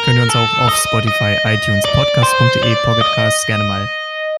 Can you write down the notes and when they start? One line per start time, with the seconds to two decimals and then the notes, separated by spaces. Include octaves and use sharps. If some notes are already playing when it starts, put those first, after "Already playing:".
Already playing: A#4
0.30 A4
0.69 D#5
1.07 D#5
1.46 D#5
1.85 D5
2.23 C5
2.63 D5
3.01 D#5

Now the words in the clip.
könnt ihr uns auch auf Spotify, iTunes, podcast.de, Pocketcasts gerne mal,